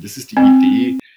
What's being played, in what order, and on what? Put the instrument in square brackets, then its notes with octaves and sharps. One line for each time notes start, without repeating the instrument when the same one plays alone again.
[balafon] C4